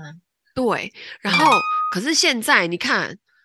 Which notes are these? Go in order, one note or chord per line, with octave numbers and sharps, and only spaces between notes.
D6
A#5
C#6
D#6